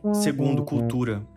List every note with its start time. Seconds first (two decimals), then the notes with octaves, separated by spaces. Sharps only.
0.04 G#3
0.38 D3
0.73 A#2